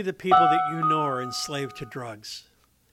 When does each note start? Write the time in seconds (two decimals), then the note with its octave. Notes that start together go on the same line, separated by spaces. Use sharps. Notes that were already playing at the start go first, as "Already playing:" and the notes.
0.31 F#5 D6 E6
0.83 D#6